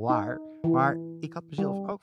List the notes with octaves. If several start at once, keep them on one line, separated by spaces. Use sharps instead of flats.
D#4
E3
G3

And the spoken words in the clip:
waar, maar ik had mezelf ook